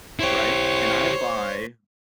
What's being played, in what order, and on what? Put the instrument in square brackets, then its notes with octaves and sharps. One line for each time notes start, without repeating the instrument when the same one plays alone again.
[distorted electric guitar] E4 G4 [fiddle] C5 C#5